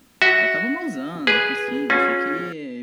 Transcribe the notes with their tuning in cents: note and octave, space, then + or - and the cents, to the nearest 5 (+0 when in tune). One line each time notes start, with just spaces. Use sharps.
F#4 +0 E5 -25
G#4 -5 B4 -10
C#4 -15 F4 +45 G#4 +0